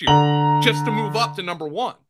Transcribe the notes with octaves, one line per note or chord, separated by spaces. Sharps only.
D3 A#5 F#7